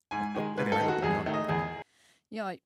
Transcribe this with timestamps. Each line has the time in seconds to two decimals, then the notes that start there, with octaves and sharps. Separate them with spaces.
0.11 G#2 G#5
0.35 D#3 G#3
0.58 G#2 B4
0.72 A4
0.79 D#3 G#3
0.88 F#4
1.02 E2 G#4
1.26 D#3 A3
1.34 D#5
1.48 E2 G#4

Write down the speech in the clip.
mutta eri näkökulmia on. Joo,